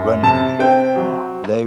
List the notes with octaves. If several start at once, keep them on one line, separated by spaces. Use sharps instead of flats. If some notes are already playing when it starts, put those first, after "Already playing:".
Already playing: F#2
C3 A5
C4 G5
F#3